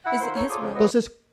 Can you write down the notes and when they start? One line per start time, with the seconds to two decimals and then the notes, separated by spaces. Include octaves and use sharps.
0.05 E4 F#5
0.21 D#3 F4 A#4 C5
0.36 D#4 A4 C#5
0.50 F4 G#4 A4 C5 D5
0.61 F2 C#3
0.76 E3 F#3 A#3 B3 D#5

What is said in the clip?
is His will. Entonces,